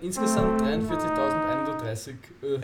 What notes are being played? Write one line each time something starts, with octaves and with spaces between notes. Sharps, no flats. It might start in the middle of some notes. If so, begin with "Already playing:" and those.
A3 C4
D#4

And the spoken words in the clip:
insgesamt 43.130 äh,